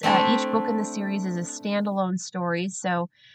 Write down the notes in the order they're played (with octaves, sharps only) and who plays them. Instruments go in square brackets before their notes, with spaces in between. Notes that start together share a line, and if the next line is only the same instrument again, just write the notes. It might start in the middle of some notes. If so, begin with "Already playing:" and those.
[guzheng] A3 C4 D4 E4